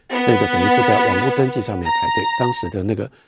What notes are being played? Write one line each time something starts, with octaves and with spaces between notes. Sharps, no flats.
B3
A#5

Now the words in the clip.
这个等于是在网络登记上面排队。当时的那个